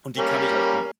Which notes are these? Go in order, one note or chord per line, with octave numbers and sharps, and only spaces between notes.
G3 A#3 C#4